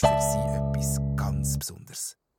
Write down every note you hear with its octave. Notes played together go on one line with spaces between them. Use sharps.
C#2 D5 E5 A5